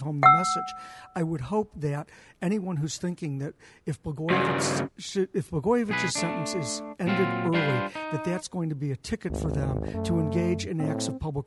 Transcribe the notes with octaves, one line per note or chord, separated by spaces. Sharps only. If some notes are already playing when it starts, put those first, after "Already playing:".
F#5 E6
G2 C#3 F#4 F#5
B1 G#4 B4
A3 D4
A#2 F#3 C4 F4
G3 D4 F4 B4 C5
D#4
G#1 D2
F#2 A3
A2 C4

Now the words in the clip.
home the message. I would hope that anyone who's thinking that if Blagojevich, if Blagojevich's sentence is ended early, that that's going to be a ticket for them to engage in acts of public